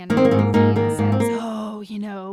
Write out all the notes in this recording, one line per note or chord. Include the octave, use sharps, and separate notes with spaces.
D#3 A#3
C4
A#3
G#2 C4
A#3
G#2 A#3 D#4
D#3 A#3
G#2 A#3
C4
A#3